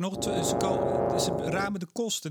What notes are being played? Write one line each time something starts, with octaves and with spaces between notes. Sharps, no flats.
C2 F#2 A#2 C#3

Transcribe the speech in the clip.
nog, ze, ramen de kosten,